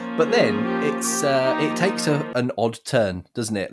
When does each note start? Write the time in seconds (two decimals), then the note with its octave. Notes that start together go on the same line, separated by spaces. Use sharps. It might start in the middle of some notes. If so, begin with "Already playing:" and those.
Already playing: F3 A#3 C#4
0.26 G#4
0.64 G4
1.02 G4
1.41 F3 A#3 D#4
1.80 D#4